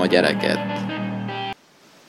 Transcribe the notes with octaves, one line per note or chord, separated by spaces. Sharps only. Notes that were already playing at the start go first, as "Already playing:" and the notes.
Already playing: A#2 G3
G#3
G#3
D4
D4
D4
D#4
G4